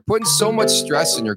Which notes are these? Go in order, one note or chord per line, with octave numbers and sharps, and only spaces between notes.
D3 A#5 D6
G3 F4 A4
B3 G4 A4 C5 E5
A#4 B4 C#5 D5 E5 G#5
E4 G4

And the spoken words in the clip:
putting so much stress in your